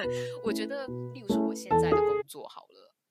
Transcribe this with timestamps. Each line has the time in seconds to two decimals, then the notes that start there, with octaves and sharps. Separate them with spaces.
0.04 B2 B4
0.46 A3 C#4 E4
0.88 B2
1.29 A3 C#4 E4
1.71 E2 A4
1.92 G#4